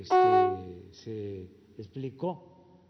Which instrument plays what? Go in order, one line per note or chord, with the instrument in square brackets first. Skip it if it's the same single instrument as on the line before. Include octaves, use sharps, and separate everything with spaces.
[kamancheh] F#4